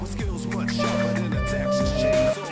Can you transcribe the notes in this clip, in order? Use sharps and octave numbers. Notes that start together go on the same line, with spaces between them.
A#2 G3
D5
C3 G3 D5
D5
D#5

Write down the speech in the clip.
With skills much sharper than a Texas chainsaw.